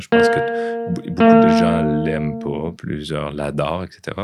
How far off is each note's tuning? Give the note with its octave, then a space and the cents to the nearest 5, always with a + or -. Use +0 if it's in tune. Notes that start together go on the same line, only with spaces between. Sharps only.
A#3 -10
A#3 -45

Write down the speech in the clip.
Je pense que beaucoup de gens l'aiment pas, plusieurs l'adorent, etc.